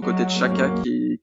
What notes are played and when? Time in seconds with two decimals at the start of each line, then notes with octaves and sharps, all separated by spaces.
0.02 F#3 G#3
0.36 A#3
0.44 C#4
0.51 A#3